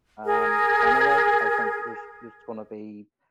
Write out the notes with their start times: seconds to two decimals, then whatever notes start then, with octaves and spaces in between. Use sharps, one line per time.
0.24 G#4 A#4